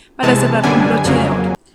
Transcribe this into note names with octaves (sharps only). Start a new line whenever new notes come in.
C3 E3 G#3 A5
F#2 D3 G3 B3 D4 G#5
F2 C#3 F#3 A#3